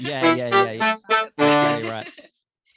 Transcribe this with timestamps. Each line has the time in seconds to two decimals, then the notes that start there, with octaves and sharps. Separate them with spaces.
0.22 E3 E4
0.52 G3 G4
0.81 A3 A4
1.10 A3 A4
1.39 D3 D4